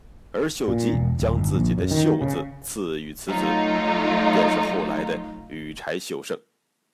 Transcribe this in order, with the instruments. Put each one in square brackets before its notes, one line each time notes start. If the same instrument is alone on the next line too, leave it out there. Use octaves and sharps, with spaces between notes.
[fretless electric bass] A#2
E1
D1
G1
A#1
F#2
D#3
C#3
[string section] F#3 A3 D#4 F4